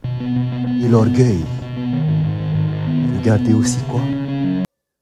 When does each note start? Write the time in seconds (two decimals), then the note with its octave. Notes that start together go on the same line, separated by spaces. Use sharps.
0.04 B2
0.20 B3
0.36 B2
0.52 B3
0.67 B3
0.83 B2
0.99 B3
1.14 B2
1.29 B2
1.46 B2
1.62 B2
1.77 B3
1.93 D#3
2.08 G#2
2.24 G#2
2.40 D#3
2.55 G#2
2.71 D#3
2.87 B3
3.02 B2
3.18 B3
3.33 B3
3.50 B3
3.65 B2
3.80 C#3
3.96 C#4
4.13 C#3
4.28 C#4
4.44 F#3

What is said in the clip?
et l'orgueil. Et regardez aussi quoi?